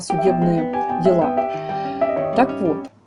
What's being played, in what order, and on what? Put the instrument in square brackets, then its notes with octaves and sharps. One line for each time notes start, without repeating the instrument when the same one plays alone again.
[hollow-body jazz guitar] G4 [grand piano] G5
[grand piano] E5
[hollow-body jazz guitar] B2 [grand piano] G5
[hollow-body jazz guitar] G#3 [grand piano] G5
[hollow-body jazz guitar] B3
[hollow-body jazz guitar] G4 [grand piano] G#5
[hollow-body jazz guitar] B2 [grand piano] G5
[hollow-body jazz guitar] G#3 [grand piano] E5
[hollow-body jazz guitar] B3 [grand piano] G5
[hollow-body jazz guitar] G4 [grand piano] E5
[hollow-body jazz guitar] D#3
[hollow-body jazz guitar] G3 [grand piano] G5
[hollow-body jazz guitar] C#4
[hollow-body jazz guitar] G4 [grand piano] E5
[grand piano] D#5
[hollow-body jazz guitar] D#3 [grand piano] C#5
[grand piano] D#5
[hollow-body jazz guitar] G3
C#4
G3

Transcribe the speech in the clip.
судебные дела. Так вот,